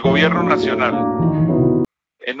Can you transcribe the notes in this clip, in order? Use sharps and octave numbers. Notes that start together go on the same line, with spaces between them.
A2 F3
F#3 A#3 D4
A2
F#3 A#3 D4
D#3 E3
E3
F#3 B3 E4
C3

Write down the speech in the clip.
gobierno nacional, en